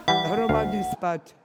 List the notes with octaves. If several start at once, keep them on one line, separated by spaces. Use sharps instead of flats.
E3 G3 F#5
D2 F5